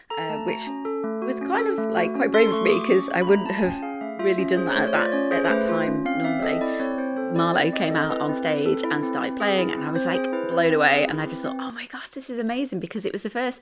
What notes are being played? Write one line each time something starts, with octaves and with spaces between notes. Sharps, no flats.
A4 A#5
A3 A5
F#4 A#5
C#4
A4
A3
F#4
C#4
A4
A3
F#4
C#4
A4 C6
C6
A3 C#6
D#6
F#4 D6
C#4 C#6
G#4
B5
A3 A#5
F4 A5
G#5
C#4 G5
G#4 F5
A3 E5
F4 E5
C#4
G#4 C5
C#5
A3 C5
C#5
F4 D5
C#4 C#5
G#4 C5
C5
A3 B4
F4
C#4
C4 F5
C4 E5
A4 D#5
E4 D5
C4 C#5
C4 C5
A4 C5
E4 D5
C4 D5
C4 D#5
A4 D#5
E4 B4
C4
C4
A4
E4
C4
C4
G#4
E4
C4
C4 C5
G#4 C5
E4 B4
C4
C4
G#4
E4
C4
C4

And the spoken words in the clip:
uh, which was kind of like quite brave of me because I wouldn't have really done that at that at that time normally. Marlowe came out on stage and started playing, and I was like blown away. And I just thought, oh my gosh, this is amazing because it was the first